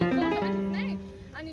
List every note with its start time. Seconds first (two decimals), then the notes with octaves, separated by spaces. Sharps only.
0.01 F3
0.11 C4
0.21 E4
0.32 G#4
0.42 G3